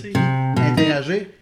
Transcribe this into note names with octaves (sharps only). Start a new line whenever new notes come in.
C3
B2
D#4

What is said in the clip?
sais. qui interagir.